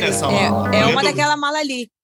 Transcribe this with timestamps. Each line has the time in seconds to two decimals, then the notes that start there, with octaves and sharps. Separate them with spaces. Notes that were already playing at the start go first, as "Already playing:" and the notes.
Already playing: G#1
0.10 G2
0.29 G2 G#3
0.47 G2
0.65 G3 B3
0.73 G#3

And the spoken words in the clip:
nessa É, mala. É, uma Olhando- daquela mala ali.